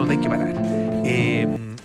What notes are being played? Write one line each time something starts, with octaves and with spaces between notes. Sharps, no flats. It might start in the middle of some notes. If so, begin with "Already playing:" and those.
Already playing: D3 F3
A#3
E4
F3
A2
A3
A2
F3
D3
A3